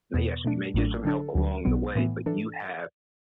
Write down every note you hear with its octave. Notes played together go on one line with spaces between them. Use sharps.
E2 B2 B3
B2 A3 D4
A1 A2 F#3 A3 D4
D3 F#3 D4 A4
D2 D3 F#3
B1 B2 F#3 B3
A2 E3 B3
E3 D4 A4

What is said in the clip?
Now, yes, you may get some help along the way, but you have